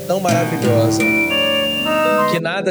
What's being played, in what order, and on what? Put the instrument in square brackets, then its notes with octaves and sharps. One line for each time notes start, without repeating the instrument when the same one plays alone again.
[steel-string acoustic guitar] B2 D#3
D2 A2
[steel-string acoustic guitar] D2 [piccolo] D7
[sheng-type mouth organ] C#5 D5 [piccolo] F7
[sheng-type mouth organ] D#4 E6
[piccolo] C6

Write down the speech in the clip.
tão maravilhosa que nada